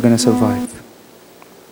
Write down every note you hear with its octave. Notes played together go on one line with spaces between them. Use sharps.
B3